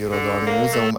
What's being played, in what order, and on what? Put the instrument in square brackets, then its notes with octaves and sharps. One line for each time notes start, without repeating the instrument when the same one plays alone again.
[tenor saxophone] D3
A#3
A3